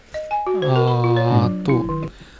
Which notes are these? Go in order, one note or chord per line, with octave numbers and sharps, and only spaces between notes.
D#5
G#5
F#4
C5
A#4
B5
F4
C#5
D4
F#3
E4
D#3